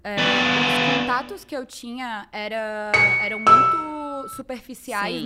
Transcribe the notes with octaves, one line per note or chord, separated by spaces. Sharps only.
B3 D4
C#7
E6